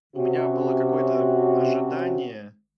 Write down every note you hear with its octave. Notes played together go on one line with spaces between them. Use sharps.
C3 C#4 F#4